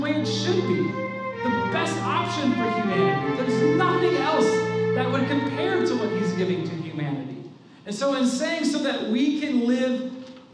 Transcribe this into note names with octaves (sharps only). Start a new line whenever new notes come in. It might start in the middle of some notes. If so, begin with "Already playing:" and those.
Already playing: A#2 G3
A4
C5
A#2 G3 A#4
G4
F4
F4
C3 F3 G4
A4
A#2 F3
A#4
A4
A#2 F3 A4